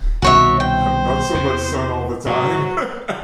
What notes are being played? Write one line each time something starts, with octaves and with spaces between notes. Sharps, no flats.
C2 B2 D#3 F#4 C#5 E5
C5 G5
E2 C3
G#2 F#3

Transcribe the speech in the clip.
not, so much sun all the time,